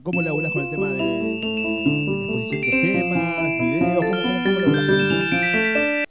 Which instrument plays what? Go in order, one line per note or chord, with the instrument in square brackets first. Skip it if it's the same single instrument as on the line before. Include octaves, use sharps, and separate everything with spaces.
[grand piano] F3 [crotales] E7
[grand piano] B4
F4
G3
[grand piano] E4 [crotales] F7
[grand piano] A3
[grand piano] A3 [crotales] F7
[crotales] E7
[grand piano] E4
D3
G3
A3
[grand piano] G4 [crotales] C7
[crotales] D7
[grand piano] C4 [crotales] E7
[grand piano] F3
E3
E4
E4
F3
[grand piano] A4 [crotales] A6
[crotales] F6
[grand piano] B3
[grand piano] G3 [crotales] A6
[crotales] A6
[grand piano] D3
[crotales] G6
[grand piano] G3 [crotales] G6
[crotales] E7
[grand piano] E3 [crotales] F7
[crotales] E7
[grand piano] F3 [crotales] D7
[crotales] B6
[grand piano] A3 [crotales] B6
[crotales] B6
[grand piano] D4 [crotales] E7